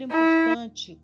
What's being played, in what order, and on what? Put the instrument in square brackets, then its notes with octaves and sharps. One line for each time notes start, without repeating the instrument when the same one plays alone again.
[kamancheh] E4